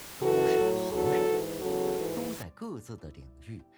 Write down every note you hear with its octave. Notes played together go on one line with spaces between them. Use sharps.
F#2 E3 F#4 A4
A2 F#3
E2 D3 F#3 F#4 A4
G#2 E3
E2 C#3 F#3 F#4 A4
G#2 E3